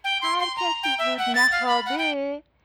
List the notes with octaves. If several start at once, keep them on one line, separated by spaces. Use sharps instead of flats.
G5
C6
C6
A#5
G5
E5
F#5
A6
F5
B5
F#5
G5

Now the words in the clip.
هر کسی زود نخوابه